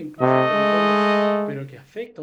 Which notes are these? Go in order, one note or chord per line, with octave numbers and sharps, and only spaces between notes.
C3 A3 D#5
G#3